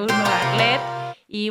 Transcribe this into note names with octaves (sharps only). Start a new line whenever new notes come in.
A#2 G4 C5
G3 F4 A#4
C3
G3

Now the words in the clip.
uno a Arlet. Y